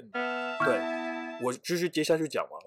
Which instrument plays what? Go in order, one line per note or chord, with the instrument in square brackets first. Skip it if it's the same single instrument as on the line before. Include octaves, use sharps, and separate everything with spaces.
[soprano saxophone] B3 [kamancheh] E5 A5 [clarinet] F6
[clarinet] B3 [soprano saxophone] E4 [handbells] C#6 F6 G6